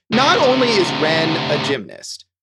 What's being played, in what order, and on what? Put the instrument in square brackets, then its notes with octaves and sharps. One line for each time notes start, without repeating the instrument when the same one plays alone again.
[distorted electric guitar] D2 C3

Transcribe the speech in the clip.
Not only is Ren a gymnast,